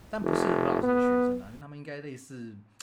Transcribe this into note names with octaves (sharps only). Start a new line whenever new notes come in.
F1
B3